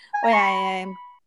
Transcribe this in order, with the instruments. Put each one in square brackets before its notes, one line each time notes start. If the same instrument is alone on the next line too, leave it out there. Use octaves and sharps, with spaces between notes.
[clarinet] G#5
A#5
C#6
B5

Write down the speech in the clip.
Og jeg